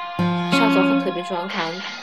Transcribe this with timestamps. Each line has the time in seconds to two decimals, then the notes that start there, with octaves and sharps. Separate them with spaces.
0.19 F3
0.53 C#4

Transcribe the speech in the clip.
小时候特别喜欢看，